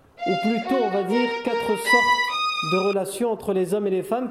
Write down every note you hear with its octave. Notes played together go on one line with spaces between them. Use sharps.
F5
F#4
A#4
A#4
B5
D#6